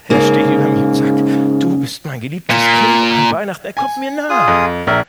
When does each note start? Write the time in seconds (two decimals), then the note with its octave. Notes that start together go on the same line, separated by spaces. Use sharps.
0.10 G#2 C#3 A#3
2.50 A#2
3.77 G#5
4.30 F4 G#4 D#6
4.48 F2
4.87 A#1 A#4 E5